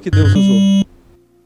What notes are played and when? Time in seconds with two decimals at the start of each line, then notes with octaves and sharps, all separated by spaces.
0.13 G2
0.24 G2
0.36 G3